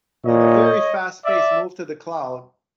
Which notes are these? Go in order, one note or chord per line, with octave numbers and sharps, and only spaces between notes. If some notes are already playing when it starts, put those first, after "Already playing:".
A#2 C#5 D#5
D5 E5